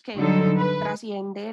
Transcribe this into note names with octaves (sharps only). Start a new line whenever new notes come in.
D3 F#3 G3 D#4 A4
B4